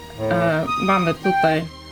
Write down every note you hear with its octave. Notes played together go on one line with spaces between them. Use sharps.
A2
D#6
G5